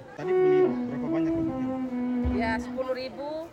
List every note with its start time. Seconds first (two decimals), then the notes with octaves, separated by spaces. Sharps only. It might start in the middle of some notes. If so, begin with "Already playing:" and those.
0.24 F#4
0.66 B3
1.06 E4
1.48 C4
1.89 B3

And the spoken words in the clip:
Tadi beli berapa banyak lomboknya? Ya 10.000,